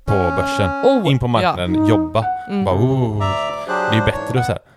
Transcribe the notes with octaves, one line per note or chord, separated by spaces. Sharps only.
C#4
D#4
F#5
C3
D2 D5 E5 A#5 D6
F#3 D4 G4 G#4 C5 F#6
G#2 E3 D4 C#5
B3 F#5